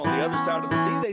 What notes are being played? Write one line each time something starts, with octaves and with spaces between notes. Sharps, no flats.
E3 B3 C4
C#4
E3 C#4